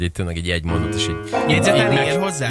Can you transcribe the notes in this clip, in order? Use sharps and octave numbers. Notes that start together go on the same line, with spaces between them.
G#2 E4
A#3 C4 A#4 F#5 A5
C#5
A#2 F4 D#5
G#4 G#5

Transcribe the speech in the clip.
itt tényleg egy egy mondat, és így, Jegyzetelni így, ér hozzá?